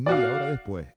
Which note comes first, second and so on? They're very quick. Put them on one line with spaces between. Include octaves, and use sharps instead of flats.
D5 F#4 F5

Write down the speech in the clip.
media hora después